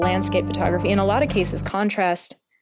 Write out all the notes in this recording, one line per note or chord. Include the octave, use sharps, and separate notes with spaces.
G1 G2 F3 D4
G1 G2 F3
G1 G2 F3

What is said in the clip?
landscape photography, in a lot of cases, contrast,